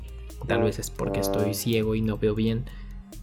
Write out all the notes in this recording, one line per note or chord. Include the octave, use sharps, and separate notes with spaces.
A#2
G2